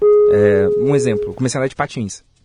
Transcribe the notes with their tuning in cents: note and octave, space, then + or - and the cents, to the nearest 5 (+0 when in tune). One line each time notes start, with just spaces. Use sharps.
G#4 +5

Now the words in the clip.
é, um exemplo, comecei a andar de patins.